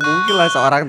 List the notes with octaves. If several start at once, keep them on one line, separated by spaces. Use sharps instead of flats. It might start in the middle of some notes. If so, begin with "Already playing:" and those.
C#6 F#6
G7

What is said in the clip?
mungkin lah seorang